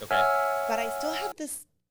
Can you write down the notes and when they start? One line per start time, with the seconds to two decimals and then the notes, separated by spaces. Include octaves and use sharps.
0.11 C#5 E5 F#5 G#5 E6 F6